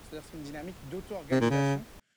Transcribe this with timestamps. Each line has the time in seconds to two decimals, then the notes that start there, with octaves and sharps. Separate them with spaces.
1.32 C3
1.41 A#2
1.50 C#3